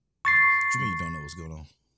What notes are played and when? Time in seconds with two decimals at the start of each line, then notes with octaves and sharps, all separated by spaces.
0.25 C#6 A6 C7